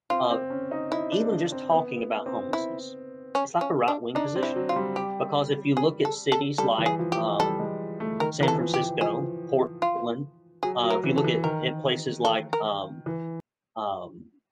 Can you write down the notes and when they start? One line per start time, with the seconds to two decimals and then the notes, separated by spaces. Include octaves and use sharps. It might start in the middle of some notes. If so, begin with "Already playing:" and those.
0.10 C4 F4
0.30 C4
0.50 C#4
0.71 D#4
0.91 D#4 E4
1.12 D4
1.32 D4
1.52 C4
1.72 B3
2.26 C4
2.53 E4
3.35 C#4
3.61 C#4
3.88 D4
4.15 D4 D#4
4.36 C4
4.43 E4
4.56 F#3
4.69 F4
4.76 G3
4.96 G4
5.77 G#4
6.05 A4
6.32 A4
6.58 G3 A4
6.78 E3
6.86 G#4
6.99 F3
7.12 G4
7.39 G3 A4
7.59 G#3
8.00 A3
8.20 D#3 A#4
8.40 E3 A#4
8.48 A4
8.56 E3
8.61 F3
8.74 G4
8.81 E3
9.01 F3 G#4
9.82 F4
10.63 F#3 G#4
10.83 F#3
10.90 A#4
11.03 E3
11.18 A4
11.24 E3
11.44 D#3 A#4
12.25 A4
12.53 A#4
13.06 E3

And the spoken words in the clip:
uh, even just talking about homelessness, it's like a right wing position because if you look at cities like um, San Francisco, Portland, uh, if you look at, at places like um, um,